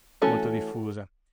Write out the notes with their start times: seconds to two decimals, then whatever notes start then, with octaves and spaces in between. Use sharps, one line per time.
0.22 E3 A3 C#4 F#4 A4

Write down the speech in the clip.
molto diffusa.